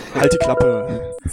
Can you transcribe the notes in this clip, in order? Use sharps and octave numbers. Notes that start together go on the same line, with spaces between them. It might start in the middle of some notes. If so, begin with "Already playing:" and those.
B4
E5 B5
B4